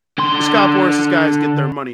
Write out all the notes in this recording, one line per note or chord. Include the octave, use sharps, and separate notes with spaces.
D3 C6